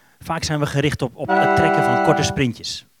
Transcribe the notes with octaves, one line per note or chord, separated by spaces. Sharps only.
G3 E4 F#5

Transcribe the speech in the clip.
vaak zijn we gericht op, op het trekken van korte sprintjes.